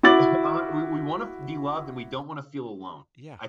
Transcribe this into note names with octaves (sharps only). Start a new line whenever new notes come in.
E4 F#4 D6 A6 F#7